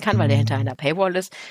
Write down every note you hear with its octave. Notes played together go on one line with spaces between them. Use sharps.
A2